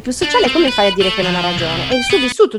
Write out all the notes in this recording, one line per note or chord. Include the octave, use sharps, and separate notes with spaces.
D4
C4
B4
A3
F3
C2
G5
B3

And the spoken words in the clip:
più sociale, come fai a dire che non ha ragione? E il suo vissuto